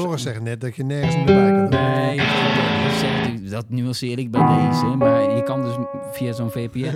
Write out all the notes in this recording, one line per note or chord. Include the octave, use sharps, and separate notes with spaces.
E3
G3
C3
E2 A2
B2 D#3 E3 B3
C#4